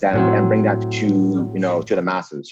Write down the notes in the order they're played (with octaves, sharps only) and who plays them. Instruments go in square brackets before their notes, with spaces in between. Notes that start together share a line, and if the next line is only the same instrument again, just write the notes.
[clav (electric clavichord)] A2 F#3 C4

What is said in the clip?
that and, and bring that to you know to the masses